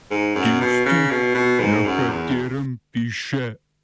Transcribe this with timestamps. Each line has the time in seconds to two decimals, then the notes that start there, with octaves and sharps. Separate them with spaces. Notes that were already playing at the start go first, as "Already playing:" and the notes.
0.11 G#2
0.36 F#2
0.62 B2
0.86 C#3
1.11 B2
1.35 B2
1.60 G#2
1.86 F#2
2.10 E2